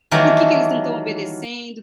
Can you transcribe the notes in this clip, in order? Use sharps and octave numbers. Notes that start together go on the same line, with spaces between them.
D#3 E3 F#3 G3 A3 A#3